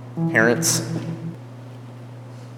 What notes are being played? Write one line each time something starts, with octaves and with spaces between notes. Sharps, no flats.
E3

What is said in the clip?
parents.